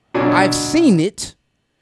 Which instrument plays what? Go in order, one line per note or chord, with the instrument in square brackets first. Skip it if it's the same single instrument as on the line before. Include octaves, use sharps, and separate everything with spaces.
[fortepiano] B2 F#3 D4 G#5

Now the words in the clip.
I've seen it,